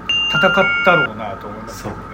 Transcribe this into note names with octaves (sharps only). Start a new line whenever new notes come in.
F7
F6
C#7
F6